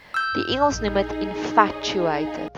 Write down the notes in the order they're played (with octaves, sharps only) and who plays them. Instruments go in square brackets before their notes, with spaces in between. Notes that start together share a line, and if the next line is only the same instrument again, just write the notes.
[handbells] E6 G6
[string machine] D#4 G#4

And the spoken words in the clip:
Die Engels noem dit infatuated.